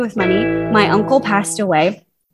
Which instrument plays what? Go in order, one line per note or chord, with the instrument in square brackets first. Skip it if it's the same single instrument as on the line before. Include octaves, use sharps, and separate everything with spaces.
[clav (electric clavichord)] A1 E4 E5 [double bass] E3